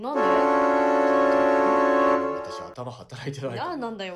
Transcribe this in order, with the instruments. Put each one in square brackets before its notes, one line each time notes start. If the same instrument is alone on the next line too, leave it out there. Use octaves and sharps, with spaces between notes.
[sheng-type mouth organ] C#4 D4 F4 F#4 A4 C#5